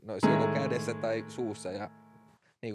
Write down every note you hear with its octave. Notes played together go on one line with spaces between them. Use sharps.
A2 D#3 G#3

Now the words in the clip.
ne olisi joko kädessä tai suussa ja niin